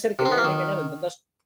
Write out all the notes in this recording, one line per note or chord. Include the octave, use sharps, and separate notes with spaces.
C3
C4
B3
A#3
D#3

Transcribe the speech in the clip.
ser que me hayan engañado en tantos